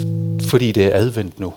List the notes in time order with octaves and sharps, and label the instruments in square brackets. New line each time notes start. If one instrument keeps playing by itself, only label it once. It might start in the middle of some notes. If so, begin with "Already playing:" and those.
Already playing: [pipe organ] A2 E3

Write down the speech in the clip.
fordi det er advendt nu.